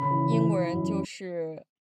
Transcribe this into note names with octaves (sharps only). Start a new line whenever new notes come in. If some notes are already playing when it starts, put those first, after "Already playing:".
Already playing: C#3 B5
E3
E3
E3
F#2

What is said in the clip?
英国人就是